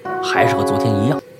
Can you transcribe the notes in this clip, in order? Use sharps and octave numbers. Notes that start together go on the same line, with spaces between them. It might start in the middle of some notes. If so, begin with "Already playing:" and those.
F#4
C#3 B5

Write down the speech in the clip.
还是和昨天一样